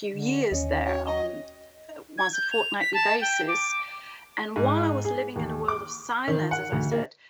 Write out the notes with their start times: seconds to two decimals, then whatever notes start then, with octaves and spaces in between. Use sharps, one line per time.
0.14 D3
0.52 D#2 C#4 C#5 D#5
0.85 F#4 C#5 G5
1.07 D#5 G7
2.18 G#6
2.33 G6
2.51 F7
2.79 B6
2.94 A5
3.21 G5
3.48 D6
4.56 G#2
5.05 G#4
5.36 D#2
5.68 D6
6.28 D#3
6.51 F#5
6.72 D2
6.92 A#3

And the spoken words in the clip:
few years there on uh, once a fortnightly basis. And while I was living in a world of silence, as I said,